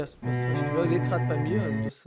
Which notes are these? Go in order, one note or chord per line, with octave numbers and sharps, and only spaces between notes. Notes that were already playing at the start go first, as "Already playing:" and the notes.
B2
D3
B2
A2